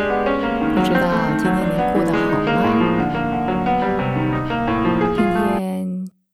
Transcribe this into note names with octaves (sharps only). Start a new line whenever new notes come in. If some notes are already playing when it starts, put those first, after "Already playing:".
Already playing: G#3 D4 G4
B3
C#4
A#3
D#3
F#3
C4
A3
D#3
F#3
D4
B3
E3
G#3
D#4
A#3
A2
F3
D3
A#3
D3
F#3
B3
G3
C3
D#3
D#4
A#3
A2
F3
G#4
F4
A3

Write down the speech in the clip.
不知道今天您过得好吗？今天